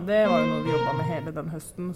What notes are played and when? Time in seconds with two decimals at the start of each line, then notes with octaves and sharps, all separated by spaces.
0.24 A#3 C5
0.65 C3 A#4
0.96 A2
1.06 A#2